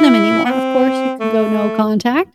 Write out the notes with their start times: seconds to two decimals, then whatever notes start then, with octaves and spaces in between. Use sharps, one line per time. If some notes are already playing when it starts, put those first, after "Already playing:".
Already playing: E4
0.45 B3
0.50 C4
1.20 A3